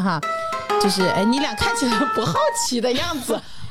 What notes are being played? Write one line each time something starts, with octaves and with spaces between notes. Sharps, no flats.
E5
C5
G#4
G5
A#4
G#5
A#4
A4
A#5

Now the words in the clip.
哈，就是哎，你俩看起来不好奇的样子啊，